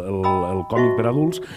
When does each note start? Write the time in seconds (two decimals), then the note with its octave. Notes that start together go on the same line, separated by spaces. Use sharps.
0.24 D#5 G5 A#5 B5 D#6 E6
0.76 F#4 C5 D#5 E5 A5 C#6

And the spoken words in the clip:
el, el còmic per adults,